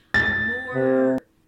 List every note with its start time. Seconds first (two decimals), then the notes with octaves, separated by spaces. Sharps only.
0.14 A6
0.74 C3